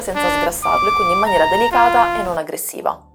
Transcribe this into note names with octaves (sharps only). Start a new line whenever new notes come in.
D4
D6
A#5
F4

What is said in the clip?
senza sgrassarlo e quindi in maniera delicata e non aggressiva.